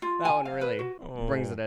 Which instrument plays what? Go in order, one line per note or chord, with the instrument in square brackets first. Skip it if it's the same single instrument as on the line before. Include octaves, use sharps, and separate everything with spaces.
[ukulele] F4
G#5
F5
B4
F#4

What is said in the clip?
That one really brings it Oh.